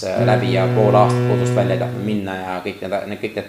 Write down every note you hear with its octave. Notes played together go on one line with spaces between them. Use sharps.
B2
B2